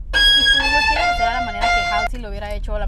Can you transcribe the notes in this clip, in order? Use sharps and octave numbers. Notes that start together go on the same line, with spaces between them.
G#6
A5
F5
F5